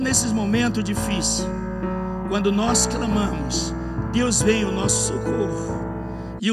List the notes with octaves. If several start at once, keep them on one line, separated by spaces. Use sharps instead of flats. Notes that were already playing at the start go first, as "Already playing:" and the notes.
Already playing: A1 F#3
A1
A2
A1
F#3
F#3
F#3
B1 A4
B1
E3
A2
A2 B4
A4
A2 B4
A4
E3 B4
B1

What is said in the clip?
nesses momentos difíceis, quando nós clamamos, Deus vem o nosso socorro e